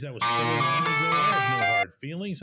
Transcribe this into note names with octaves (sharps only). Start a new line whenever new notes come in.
A#2
E3
A4
D3
G4
F5